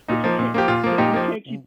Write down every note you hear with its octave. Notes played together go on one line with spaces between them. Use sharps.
A#2 D#4
F3 A#3
A#2
F3 A#3 G4
A#2 F4
F3 A#3
A#2 D#4 G4
F3 A#3